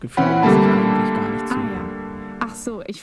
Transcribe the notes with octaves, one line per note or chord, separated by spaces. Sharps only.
E3 C4 C#4 F#5 B5
D3 G3 A3 A#3 A5 B5